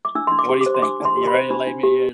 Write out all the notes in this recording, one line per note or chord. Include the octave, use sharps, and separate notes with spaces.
D6
D4 E6
D4 C6
D6
G4
D6
C5
C6
D4 D6
D4
C6
G4
B5
C5
D4 B5
D4
G4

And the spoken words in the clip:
What do you think? Are you ready to lay me